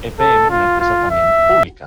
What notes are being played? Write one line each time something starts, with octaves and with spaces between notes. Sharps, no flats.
A4
F4
F4
E5